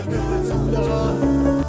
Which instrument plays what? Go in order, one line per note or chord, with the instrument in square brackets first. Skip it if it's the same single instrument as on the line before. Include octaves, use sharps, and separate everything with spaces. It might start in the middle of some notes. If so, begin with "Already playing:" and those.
[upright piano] C#2 C#3 D#4
F#4
C#2 C#3 F#4
A#4
C#2 C#3
C#4
C#5